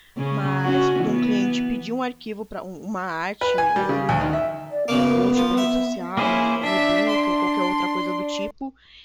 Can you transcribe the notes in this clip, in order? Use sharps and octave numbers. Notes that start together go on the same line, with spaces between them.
C#3 C#4
C#4 F#4
E3 B3
B4
G#5
G3
C#3
D2
D#3
E5
D5
F#2 C#3 A#3 B3
F3
E5
A#3 C#4 E4 G#4 C5
D4 E5
C6